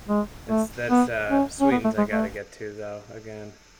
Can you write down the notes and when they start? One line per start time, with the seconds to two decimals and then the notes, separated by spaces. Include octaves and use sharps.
0.08 G#3
0.49 A3
0.90 B3
1.30 C#4
1.61 C#4
1.72 B3
1.84 A3
1.98 G#3
2.11 A3